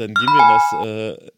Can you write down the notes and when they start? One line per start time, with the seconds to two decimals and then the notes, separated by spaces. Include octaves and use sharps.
0.16 F6
0.28 B5
0.39 G#5